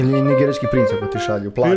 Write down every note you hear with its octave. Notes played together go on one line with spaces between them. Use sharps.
D5
D5
C5
D5
D5
C5
A#4
G4
F4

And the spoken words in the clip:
Ili nigerijski princ ako ti šalju platinu.